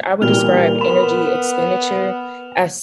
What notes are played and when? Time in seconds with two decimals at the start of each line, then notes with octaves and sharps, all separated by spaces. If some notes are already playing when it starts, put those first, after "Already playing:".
0.22 A#2 E3 G3 A#4 F6 F7
0.81 B3 B5 E7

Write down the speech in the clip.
I would describe energy expenditure as